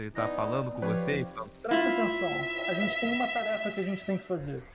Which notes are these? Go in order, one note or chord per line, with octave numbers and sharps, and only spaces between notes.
E3 B3 D#4 D5 F#6 A#6
F3 C4 G4 B4 C#5
E4 F4 E5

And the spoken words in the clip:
Ele tá falando com você? e falando, Presta atenção. A gente tem uma tarefa que a gente tem que fazer.